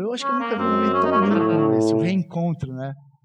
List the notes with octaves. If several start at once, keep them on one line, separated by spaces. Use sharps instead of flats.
C#4
A#3
F#2 C4
C#4
D#4
C#4
A#3
A2 F3 A3
F#3
F3
F#3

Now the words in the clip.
Eu acho que eu nunca vi um momento tão lindo como esse, o reencontro, né?